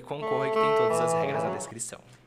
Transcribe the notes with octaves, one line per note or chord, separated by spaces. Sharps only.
A3
A3
E3
C#3
E3
F#3